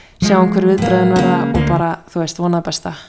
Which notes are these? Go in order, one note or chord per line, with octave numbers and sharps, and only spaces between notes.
F3 G#3
A2 A#3
C#3 A#3
D2 D3 A#3